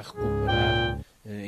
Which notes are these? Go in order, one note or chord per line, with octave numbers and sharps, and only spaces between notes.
C#2 G#2 G#4
A#2 G5